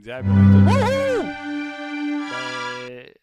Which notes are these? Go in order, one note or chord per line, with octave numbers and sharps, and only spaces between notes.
G2 C3 G3 B4
D4 G5
B5 D6 F6 G#6